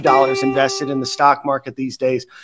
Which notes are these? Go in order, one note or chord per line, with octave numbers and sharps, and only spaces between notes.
G4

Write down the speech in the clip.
dollars invested in the stock market these days